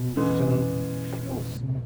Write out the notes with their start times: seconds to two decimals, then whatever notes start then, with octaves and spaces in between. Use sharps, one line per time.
0.16 C#3 E3 G#3 B3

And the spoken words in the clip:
se eu não. uns